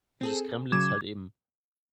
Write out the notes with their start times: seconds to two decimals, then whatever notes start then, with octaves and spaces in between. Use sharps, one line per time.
0.21 C4 G#4 A4
0.72 C#3 F#3 D6 G#6 E7